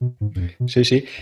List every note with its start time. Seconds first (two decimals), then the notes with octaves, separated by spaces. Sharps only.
0.01 B2
0.21 G#2
0.35 F#2
0.40 F2
0.60 B2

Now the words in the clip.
Sí, sí.